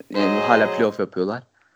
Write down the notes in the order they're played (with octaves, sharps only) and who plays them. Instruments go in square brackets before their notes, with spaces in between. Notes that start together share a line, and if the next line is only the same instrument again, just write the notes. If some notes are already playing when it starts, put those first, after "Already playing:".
[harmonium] F#3 G#4 [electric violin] C5 D#5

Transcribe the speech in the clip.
Yani hala playoff yapıyorlar.